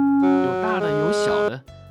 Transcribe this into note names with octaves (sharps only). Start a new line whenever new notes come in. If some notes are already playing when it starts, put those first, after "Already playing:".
Already playing: C#4
F#3
G#3